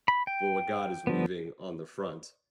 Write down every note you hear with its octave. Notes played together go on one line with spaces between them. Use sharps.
B5
G5
D3 F3 B3